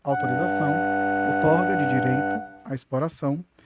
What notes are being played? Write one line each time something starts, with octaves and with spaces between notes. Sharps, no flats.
G2 F#5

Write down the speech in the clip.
Autorização, outorga de direito à exploração